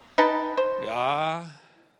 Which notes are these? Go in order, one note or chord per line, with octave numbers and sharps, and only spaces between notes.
D#4 B4 G5 A5
C5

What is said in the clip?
ja,